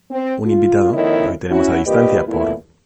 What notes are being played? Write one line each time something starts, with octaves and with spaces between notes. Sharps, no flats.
C4
F4
F2 D#3 A#3 E4 C#5 D#5
C#4 E4 F#4
G2 A#2 G4 B4 D#5
A#2 A3 B3 E4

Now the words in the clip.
un invitado que hoy tenemos a distancia por,